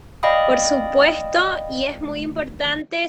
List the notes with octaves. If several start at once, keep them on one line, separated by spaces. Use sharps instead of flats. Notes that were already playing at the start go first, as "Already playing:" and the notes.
D5 D#5 F5 G5 B5 D#6